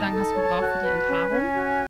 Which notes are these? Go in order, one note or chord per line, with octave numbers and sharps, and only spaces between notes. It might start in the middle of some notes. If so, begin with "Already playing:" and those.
Already playing: D#4 A5
A4
C#5
F#4
B4
C#4
C#4 G#5
F#4